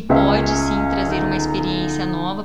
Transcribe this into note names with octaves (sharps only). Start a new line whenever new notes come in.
C#2 C#4 E5 F5
D3 B3 D#4